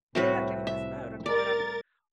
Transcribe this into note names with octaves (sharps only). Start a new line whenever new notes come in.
C2 A2 G3 A3 C4 F#4 B4
E5
A#4 D5 A6